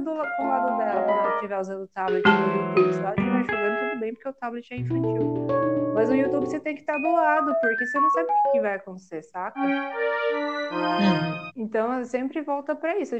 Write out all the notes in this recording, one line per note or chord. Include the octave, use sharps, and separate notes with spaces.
F5
A3 F4
C4
F#3 G#3
G#3 B5
A#4 D5 D#5
G#4
E3 F#3 G#3 G4 C5 A5
F#4
G3 A#3 B3
G#4 E5
B2
E4
A4
D4
G4
C#5
D#4
D4
A4
C4
F#4
G4
D#7
F5
D#6
E5
G6
A6
C#6
B4
G#5
C#5
C#4 G5
A#4 D5
D4 B6
F3 D#4 F4 G6 D#7
D#6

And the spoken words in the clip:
do, com o lado dela, quando ela estiver usando o tablet no YouTube. Se ela estiver jogando, tudo bem, porque o tablet é infantil. Mas o YouTube você tem que estar do lado, porque você não sabe o que vai acontecer, saca? Uhum. Então, sempre volta para isso.